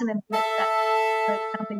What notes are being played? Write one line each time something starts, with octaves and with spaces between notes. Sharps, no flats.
A4 E5